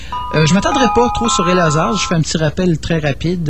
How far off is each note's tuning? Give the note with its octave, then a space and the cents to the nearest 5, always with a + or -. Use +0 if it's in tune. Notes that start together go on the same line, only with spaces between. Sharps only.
B5 +0 D#6 -30
G#5 +0 D#6 +0
G#5 +0 C6 +0 E6 +15